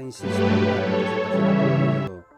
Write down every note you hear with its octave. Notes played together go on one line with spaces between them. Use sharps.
G2 F#3 A3 G4 B4
A4 C#5
C#3 E3 G3 C#5 E5